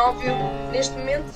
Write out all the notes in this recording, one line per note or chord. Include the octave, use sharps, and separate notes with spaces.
D4 G#4
D3 G3 A3 A5
C#3
A#4